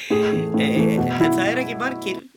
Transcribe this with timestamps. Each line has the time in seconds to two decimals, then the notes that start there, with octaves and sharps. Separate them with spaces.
0.10 A2 G#4
0.33 E3 A3
0.54 A2
0.76 E3 A3
0.98 B2 F#4
1.20 F#3 E4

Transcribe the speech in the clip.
Eh, en það er ekki margir